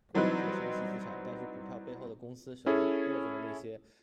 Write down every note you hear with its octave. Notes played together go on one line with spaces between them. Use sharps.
E3 F#3 G3 C4 D#4 B4
C#4 E4 G#4 A4 C#5